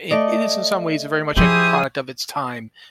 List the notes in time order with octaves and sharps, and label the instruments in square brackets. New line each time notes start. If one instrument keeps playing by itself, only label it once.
[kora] A3 D5 D#5
[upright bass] F3 F4 [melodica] E4 G4 C5 [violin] G#4 D#6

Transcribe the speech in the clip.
It, it is in some ways very much a product of its time,